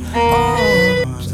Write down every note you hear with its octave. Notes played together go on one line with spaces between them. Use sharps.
A#3
B4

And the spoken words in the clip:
arms.